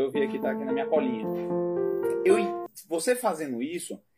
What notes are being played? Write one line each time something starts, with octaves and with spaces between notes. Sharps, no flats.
A3
A3
A#4
A3
F3
F3
G4
A#4
F4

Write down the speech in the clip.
Eu vi aqui, tá aqui na minha colinha. Eu, você fazendo isso,